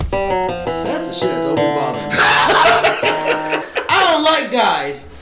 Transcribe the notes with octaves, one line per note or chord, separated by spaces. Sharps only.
G3
F#3
F3
E3
F3
E3
D3
D3
D#3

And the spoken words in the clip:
That's the shit that's always bothering me. I don't like guys,